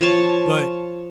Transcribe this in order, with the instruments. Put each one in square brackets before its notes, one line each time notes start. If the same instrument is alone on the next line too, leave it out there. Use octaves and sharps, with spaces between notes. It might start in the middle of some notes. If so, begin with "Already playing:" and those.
[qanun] F3 C#5 A5 C#6